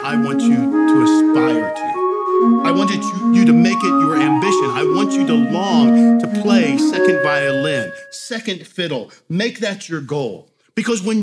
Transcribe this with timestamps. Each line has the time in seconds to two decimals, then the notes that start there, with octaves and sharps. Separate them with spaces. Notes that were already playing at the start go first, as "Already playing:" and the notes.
Already playing: G#4
0.09 A#3
0.24 C#4
0.39 A#3
0.54 C#4
0.70 D#4 G#4
1.32 A#4
1.53 D#5
1.73 G#5
1.94 F#4 C#6
2.11 G#4
2.26 F#4
2.41 A#3
2.57 C#4
2.88 G#3
3.19 A#3
3.71 C#6
3.80 C#4 D#6
4.11 D#4 F#5
4.22 G#5
4.33 A#5
4.43 F#4 C#6
4.58 G#4
4.75 F#4
4.89 C#4
5.05 C#4 D#5
5.25 A#3
5.46 G#3
5.67 A#3
6.29 G#3
6.45 A#3
6.61 C#4
6.76 D#4
6.91 F#4 C#5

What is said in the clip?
I want you to aspire to. I wanted you, you to make it your ambition. I want you to long to play second violin, second fiddle. Make that your goal. Because when